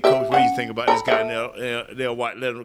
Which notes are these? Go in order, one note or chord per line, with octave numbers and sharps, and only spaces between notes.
G4 E5
C#4 F#5
A4 A#5 B5
A4 E5